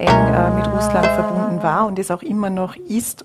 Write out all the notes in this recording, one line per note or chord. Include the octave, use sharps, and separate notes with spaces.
C#2 B2 E3 G#3 A3 C#4 A#4
C5 E5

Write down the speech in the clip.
eng äh, mit Russland verbunden war und es auch immer noch ist.